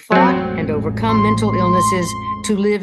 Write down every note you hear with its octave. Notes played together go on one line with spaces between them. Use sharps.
A1 F2 F#3 G#3 C4
C6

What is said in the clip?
fought and overcome mental illnesses to live